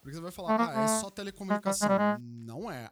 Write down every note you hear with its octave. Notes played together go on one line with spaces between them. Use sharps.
A3
A#3
A3
G#3
G3
G#3
G3
G#3